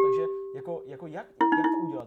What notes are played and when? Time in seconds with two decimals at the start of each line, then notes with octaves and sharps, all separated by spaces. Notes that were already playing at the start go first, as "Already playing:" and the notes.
Already playing: G4
1.41 E4
1.52 D#4
1.64 E4